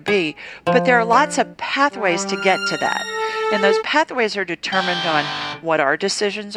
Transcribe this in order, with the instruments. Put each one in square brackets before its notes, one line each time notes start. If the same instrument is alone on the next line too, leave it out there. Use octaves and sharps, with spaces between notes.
[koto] G#4
F3
D4
[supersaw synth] G3
F6
A#6
A4
A4
[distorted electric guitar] D3 G5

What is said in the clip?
be, but there are lots of pathways to get to that. And those pathways are determined on what our decisions